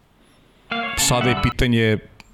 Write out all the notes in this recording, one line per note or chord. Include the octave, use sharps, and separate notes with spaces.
A#3 F5
C#5
C#3 A5
D3 G3 E5 F#5
D3 B5 E6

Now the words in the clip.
Sada je pitanje